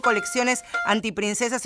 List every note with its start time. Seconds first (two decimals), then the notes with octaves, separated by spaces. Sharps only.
0.04 F5
0.74 F5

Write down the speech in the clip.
colecciones antiprincesas